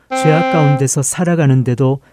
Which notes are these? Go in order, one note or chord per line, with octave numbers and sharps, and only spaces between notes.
C4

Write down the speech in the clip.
죄악 가운데서 살아가는데도